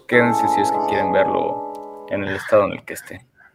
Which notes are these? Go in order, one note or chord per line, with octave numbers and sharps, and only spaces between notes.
A2 G#3 C#4 A4
B4
C#3 G#3 D4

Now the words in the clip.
Quédense si es que quieren verlo en el estado en el que esté.